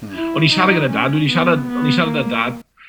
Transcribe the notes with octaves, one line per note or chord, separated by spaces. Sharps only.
E4
D#4
C#4
B3
B3
A#3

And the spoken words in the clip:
Hmm. O'n i siarad gyda dad, o'n i siarad, o'n i siarad â dad,